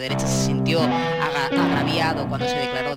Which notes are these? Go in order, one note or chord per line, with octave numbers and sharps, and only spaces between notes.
C2
C3 B3
B4 G#5
F3 C#4
F#2 B2
B3